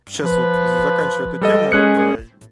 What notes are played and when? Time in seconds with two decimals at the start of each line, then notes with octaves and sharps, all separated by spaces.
0.24 F3 B4
1.41 G3 A4 D#5
1.72 G#3 C#4 G#4 F#6 C#7